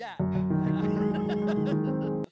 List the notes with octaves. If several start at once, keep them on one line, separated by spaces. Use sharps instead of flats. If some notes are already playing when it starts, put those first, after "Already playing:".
F#2
F#2
D#3
D#3
G#3
G#3
G#3
G#3
G#3
D#3
D#3
C4
G#3